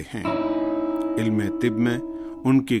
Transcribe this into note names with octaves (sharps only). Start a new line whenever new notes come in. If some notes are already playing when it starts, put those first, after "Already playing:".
C#4 D#4 E4